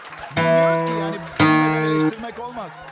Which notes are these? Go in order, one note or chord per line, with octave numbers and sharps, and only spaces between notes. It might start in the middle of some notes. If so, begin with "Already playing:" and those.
E3
D#3